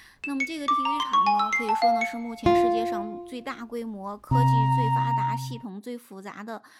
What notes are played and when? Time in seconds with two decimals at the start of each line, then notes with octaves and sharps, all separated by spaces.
0.24 E7
0.40 C#7
0.68 D6
0.85 A#5
1.00 C6
1.13 C#6
1.26 G#5
1.39 E6
1.53 C7
1.69 A5
1.82 F5
2.01 C#7
2.46 F4
4.31 C3 A#5